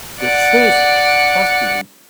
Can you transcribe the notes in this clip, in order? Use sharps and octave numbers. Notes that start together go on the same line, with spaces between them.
D5 F#5